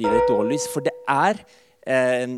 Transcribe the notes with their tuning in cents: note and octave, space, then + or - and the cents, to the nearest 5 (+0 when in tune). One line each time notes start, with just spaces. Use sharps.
B4 +0 A#5 +0